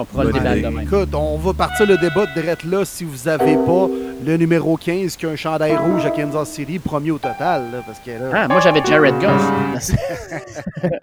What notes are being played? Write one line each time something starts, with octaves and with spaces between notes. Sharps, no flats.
D2 D4
E5 F#5
C4 G4 A#4 B4 E5 F#5
E4
D#4
G5
C#5 D5 G5 G#5 C6 D6
A#3 F#4
C#3
G#2 C#3 G3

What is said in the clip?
On pourra le débattre idée. de même. Écoute, on va partir le débat direct là si vous n'avez pas le numéro 15 qui a un chandail rouge à Kansas City, premier au total. là, parce que là, Ah, moi, j'avais Jared Goff.